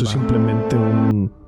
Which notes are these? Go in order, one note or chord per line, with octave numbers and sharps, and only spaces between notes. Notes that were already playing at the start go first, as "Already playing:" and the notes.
A#2 A3 C4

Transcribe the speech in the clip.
Es simplemente un